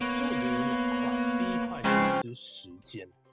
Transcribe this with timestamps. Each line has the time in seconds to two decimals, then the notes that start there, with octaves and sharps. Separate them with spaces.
0.01 A#3 B3 B4 C#5
1.84 C#3 F3 G#3 C4 B4